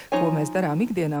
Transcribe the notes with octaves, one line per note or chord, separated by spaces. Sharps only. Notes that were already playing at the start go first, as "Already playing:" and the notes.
F3 D#4 C#5 G#5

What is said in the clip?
ko mēs darām ikdienā.